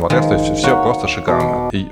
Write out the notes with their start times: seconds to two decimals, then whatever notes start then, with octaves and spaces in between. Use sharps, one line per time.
0.10 D#3 F3 G#3
0.63 A#3 F#4 C#5
1.28 B2 D6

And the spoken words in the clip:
потряс, то есть все просто шикарно. И